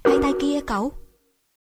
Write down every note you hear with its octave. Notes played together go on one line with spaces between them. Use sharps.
C#4 F#4 A#4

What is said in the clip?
hay tay kia cậu?